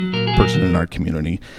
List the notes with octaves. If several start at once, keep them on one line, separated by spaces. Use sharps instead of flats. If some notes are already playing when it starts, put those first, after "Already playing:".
Already playing: F#3
A#2 A#4
G#4
F#3
A#4
F#3